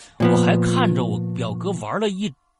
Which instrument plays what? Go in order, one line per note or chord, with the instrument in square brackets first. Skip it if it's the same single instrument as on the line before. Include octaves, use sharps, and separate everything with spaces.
[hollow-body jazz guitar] A#2 F3 B3